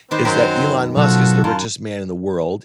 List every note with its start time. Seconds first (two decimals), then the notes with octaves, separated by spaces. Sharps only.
0.11 D#3 C4 G4 B4 C5
0.25 F#2 F#3 C4 A#4 G5 B5
0.96 B2 F3 F#3 F#4 A4
1.44 F#2 F4 A5